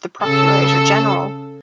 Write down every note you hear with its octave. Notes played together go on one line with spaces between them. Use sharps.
C#3 A4 E6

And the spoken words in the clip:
the Procurator General,